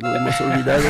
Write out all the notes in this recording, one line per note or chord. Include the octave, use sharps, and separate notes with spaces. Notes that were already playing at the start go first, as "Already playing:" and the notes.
F5 E6